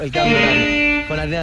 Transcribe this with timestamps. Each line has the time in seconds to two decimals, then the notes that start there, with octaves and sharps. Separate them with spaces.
0.15 F4
0.25 A#3
0.34 G#3
0.44 D4